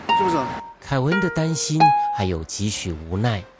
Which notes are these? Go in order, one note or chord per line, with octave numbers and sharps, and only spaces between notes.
A#5
A#4
G#5